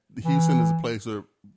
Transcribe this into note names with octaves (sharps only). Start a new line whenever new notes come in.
E3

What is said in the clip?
Houston is a place where